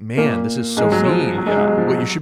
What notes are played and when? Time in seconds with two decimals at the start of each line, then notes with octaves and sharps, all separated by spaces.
0.17 A#2 A#3
0.77 G#2 G#3
0.92 F#3
1.08 F3
1.38 F#3
1.47 G#2 G#3
1.57 G#2 G#3
1.67 F#3
1.78 F3
1.87 F#3
1.98 F#3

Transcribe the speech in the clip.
"Man, this is so, so mean. mean, yeah. What you should